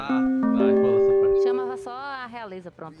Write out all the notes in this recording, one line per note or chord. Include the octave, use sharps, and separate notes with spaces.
C4
C4
A3
G4 D5
G4
G4
G4